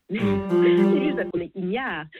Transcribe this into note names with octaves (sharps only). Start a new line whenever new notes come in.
G3
F3
G3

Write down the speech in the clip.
Mm. c'est juste parce qu'on est ignare.